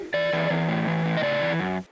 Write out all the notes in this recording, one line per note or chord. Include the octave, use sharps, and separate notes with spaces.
E3 D5
E3
E3
A2
E3
A2
D#5
C#3 D5
E3
F#2